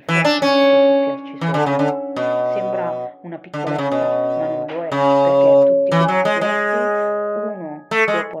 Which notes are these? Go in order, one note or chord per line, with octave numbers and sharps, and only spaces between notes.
E3
D4
C#4
E3
D3
C#3
D3
B2
D3
D3
C#3
B2
C#3
E3
F#3
G#3
G#3
A3
G#3